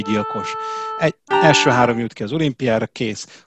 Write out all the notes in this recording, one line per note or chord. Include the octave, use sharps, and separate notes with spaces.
A4
D4 G4 A#5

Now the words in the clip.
gyilkos. Egy, első három jut ki az olimpiára, kész.